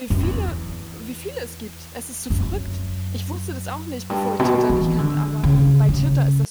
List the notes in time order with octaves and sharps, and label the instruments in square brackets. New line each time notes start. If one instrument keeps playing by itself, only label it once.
[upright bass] F#2
E2
F#2
G2
B2
E3
D3
C#3
C#3